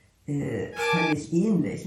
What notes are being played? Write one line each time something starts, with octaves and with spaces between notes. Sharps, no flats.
A#4 G#5 A5 D6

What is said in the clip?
äh, völlig ähnlich.